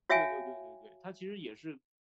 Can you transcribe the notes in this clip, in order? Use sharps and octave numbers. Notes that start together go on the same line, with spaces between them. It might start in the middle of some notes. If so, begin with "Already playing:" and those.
F#4 C#5 E5 F5 G5 G#5